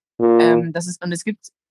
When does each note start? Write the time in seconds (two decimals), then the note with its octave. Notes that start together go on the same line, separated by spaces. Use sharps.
0.20 A#2